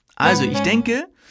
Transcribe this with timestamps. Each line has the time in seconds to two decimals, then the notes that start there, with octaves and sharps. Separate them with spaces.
0.23 G#2 B3
0.54 C#4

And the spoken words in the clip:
Also ich denke,